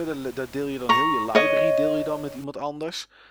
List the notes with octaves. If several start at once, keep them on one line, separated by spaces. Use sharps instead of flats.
A#5 C#6
C#5 D#5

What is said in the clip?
Hè. Daar deel je dan heel je library deel je dan met iemand anders.